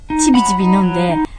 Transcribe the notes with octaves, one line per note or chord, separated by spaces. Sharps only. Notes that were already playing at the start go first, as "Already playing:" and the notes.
D#4
F#3 F#5 B5
D#4
F#3
D#4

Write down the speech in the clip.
ちびちび飲んで、